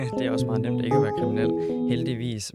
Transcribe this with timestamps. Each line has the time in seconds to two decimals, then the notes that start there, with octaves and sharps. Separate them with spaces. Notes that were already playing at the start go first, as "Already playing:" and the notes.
Already playing: A4
0.13 G#3 C4
0.40 B2
0.66 B3
0.91 D3 G#4
1.17 F3 B3
1.44 E3
1.69 B3
1.95 E3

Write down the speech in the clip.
det er også meget nemt ikke at være kriminel, heldigvis.